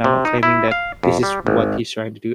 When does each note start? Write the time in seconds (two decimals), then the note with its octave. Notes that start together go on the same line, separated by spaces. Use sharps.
0.04 C3
0.25 D#4
0.43 E4
0.71 F5
1.03 F2
1.23 G3
1.47 G#1